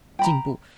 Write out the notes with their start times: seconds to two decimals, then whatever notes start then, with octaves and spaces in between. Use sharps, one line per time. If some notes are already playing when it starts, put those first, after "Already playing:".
0.19 G5
0.22 B5
0.24 A#5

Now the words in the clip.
进步，